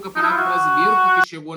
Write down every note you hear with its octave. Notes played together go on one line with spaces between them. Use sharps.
D#4
E4
F4
F#4